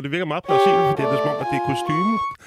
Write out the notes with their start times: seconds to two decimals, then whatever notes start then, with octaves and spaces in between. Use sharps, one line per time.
0.46 G4 C#5
0.98 A3 D5
1.43 F4 G#5
1.88 C#6